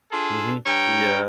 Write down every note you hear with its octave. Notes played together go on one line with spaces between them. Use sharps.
D4 F4 G#4 A4
G2 C#5 G5 A#5